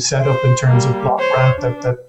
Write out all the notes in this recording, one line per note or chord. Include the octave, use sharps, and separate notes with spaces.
C5
G3 A#3
C5 C#5
D4